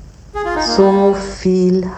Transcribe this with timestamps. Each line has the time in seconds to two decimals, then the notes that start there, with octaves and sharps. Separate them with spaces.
0.35 G#4
0.45 F4
0.56 D#4
0.66 A#3
0.77 G3